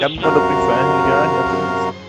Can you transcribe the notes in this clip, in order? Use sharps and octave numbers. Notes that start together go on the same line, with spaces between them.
F#2 C3 F#4 A#4 F5 A#5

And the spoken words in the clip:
já me mandou pro inferno, já, já tudo isso.